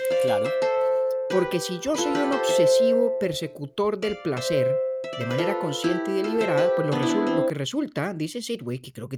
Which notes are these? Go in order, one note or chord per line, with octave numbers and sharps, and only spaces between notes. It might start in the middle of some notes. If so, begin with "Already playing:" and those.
Already playing: C5
D5 F5
D5 F5
C5 E5
A4 C5
G4 B4
F4 A4 B4
G4 B4
A4 C5
C5 E5
D5 F5
C5 E5
E5
D5
C5
B4
F4 A4
E4 G4
F4 A4
C5 E5
G4 B4
B3 D4
E4
B3 D4
C4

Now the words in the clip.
Claro. Porque si yo soy un obsesivo persecutor del placer, de manera consciente y deliberada, pues lo, lo, que resulta, dice Sidwick, y creo que